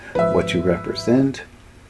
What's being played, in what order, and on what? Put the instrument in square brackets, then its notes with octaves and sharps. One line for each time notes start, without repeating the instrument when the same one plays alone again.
[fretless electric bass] G#1 F3 [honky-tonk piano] B4 E5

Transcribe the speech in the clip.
what you represent,